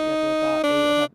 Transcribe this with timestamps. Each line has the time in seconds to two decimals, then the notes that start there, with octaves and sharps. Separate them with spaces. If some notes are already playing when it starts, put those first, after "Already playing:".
Already playing: D#4
0.64 D4